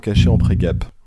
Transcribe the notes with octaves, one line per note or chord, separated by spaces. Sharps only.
B1 F2 A#2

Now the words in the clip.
cachée en pré-gap.